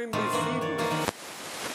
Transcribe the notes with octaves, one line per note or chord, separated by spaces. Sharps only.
A#2 G#3 A3 C4 D#4 F4
G2 D#3 E3 A#3 D4 F#4
C#5 D5
E3 F3 G#3 A#3 D#4
D#3 F#3 F#5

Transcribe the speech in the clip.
invisible.